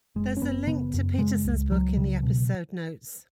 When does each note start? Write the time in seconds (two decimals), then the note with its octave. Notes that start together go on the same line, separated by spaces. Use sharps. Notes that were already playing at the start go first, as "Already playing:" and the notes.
0.16 F#1 G#3
0.37 C#4
0.41 F#1 B3
0.67 C#3 B3
0.94 F#2
1.19 C#3 G#3
1.45 C#2
1.71 C#2 F#3
1.97 C#3
2.23 B2